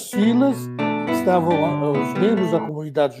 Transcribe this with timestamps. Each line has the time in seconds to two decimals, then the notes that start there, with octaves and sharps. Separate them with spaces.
0.13 B3
0.22 B2 A3
0.51 B2
0.79 E2 A3 D4
1.07 G2 B3 E4
1.37 G2
1.51 D4 G4
1.65 D3
1.94 A2 B3 E4
2.15 G3 B3
2.22 A2
2.37 A3
2.52 E3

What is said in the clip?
Sim. filas, estavam os membros da comunidade